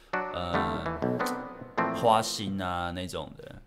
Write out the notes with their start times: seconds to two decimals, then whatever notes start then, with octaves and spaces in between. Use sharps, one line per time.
0.13 F#3 D4 F#4
0.53 F2 D3 G3 A3
0.86 E3
1.02 B1
1.19 B3 C4 D4 A#4
1.78 A#2 E3 F3 A3 C4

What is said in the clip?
嗯、花心啊那种的。